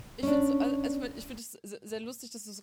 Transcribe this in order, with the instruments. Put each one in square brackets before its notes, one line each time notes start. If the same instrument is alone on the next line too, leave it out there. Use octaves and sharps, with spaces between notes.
[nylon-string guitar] C#4 D4